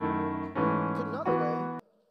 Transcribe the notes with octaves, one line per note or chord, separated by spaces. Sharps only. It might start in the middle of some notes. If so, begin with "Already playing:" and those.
Already playing: F#2 D#3 A3 E4
G#2 E3 A3 C#4
E3 B3 F#4